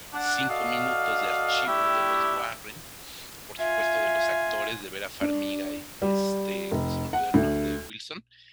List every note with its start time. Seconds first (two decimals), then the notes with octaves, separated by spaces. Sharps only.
0.13 D4 F#5
0.49 F#4 A4 D5 D#5 F5
1.67 G3 A3 D4 E4 G4 E5
3.59 F4 E5 G#5
5.21 D4
6.02 G3
6.71 F1
7.13 F#5
7.34 D2